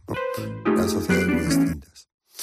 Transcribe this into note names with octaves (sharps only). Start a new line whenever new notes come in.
B4 C5
A1
A3 D#4 F4 G4 G#4
F#3 B3 G4 F#6 C7 D7
B3 D4
E3 A3 C#4